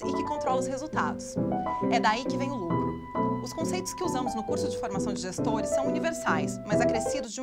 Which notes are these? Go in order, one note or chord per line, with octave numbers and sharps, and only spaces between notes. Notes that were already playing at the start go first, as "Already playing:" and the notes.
F#2 F#3 A3 B5
B5
A5
D5
B2 F#3 C4 C5
A2 G3 B3
E2 C3 E3 G3 C4
F#5
B5
C3 G3 C4
B2 F#3 C4
E2 C3 E3 B5
B2 F#3 A3 C4 B5
A2 F#3 C4
F#2 D3 F#3 B3 A5
G5
G2 F#3 A3 B4
E2 C3 E3 B3
E2 D3 A3 C4 C5
E5
D5
E5
C3 F#3 B3
B2 G3 C4
E2 C3 E3 E5
E5
G5
C5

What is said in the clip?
e que controla os resultados. É daí que vem o lucro. Os conceitos que usamos no curso de formação de gestores são universais, mas acrescidos de